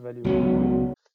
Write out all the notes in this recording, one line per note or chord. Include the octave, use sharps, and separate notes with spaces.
C#2 F#3 B3 C#4